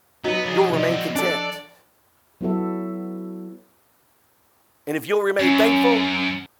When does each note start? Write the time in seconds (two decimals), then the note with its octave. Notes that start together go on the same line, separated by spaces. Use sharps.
0.24 F#3 B3 D#4 B4
0.46 F3 D4 G#4
0.73 C3 F3 D5 D#5
0.92 C4 F#4 F#5
1.15 D4 A4 D5
2.41 F#3 B3 E4 F#4 A4 E5
5.40 F#2 C#4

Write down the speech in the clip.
you'll remain content. And if you'll remain thankful,